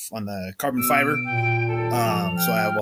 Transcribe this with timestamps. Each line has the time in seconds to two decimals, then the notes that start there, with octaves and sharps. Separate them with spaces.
0.78 B2 E6 D7
1.25 A#2 G5
1.68 D#1 A4
2.05 F3 F7
2.36 G5 F6